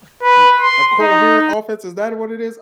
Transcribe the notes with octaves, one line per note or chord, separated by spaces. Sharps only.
B4
C6
D#4